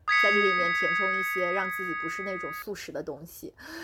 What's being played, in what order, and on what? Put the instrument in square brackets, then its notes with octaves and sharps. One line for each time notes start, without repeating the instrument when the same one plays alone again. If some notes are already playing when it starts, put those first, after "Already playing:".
[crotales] D#6 G#6 B6 C#7